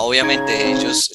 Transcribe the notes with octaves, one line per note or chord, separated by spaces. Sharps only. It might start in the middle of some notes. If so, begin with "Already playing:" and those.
C#3 D#4 A#5 G#6
C4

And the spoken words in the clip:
obviamente ellos,